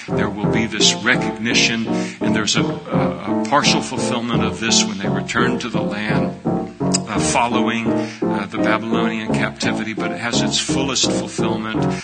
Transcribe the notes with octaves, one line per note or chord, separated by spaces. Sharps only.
F2 C3 F#3
F2 C3 D#3
A#2 F3 C4 F4
A#1 A2 A3
C#2 C#3 F3 A#3
A#2 F#3 A#3 D#4
F#2 C#3 A3 D#4
F1 F2 D#3
F2 C#3 F#3 C4
A2 A3 D#4
A#1 A2 A3
A#2 A3 C4
F1 F2 D#3 F#3
A2 F#3 A3
C#2 C#3 F#3
C2 C3 F3 A#3
A#1 A2 F#3 C4
F#1 F2 C#3 F#3 C4
A#1 A2 F#3 A#3
F#1 F#2 C#3
F1 D#2 D#3 A#3 D#4
A2 A3 D#4
A#2 A3 D#4
A2 F3 A3
A2 F#3 C4 D#4
A2 F3 A#3
C#2 C#3 A3
A1 A2 A3 C#4
A2 F3 C4 F4
C#2 C#3 A3 D#4
F1 D#2 D#3
C2 A#2 F#3 C4 D#4
C2 A#2 F3
D#2 C#3 F#3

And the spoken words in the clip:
there will be this recognition, and there's a, a, a partial fulfillment of this when they return to the land. Uh, following uh, the Babylonian captivity, but it has its fullest fulfillment,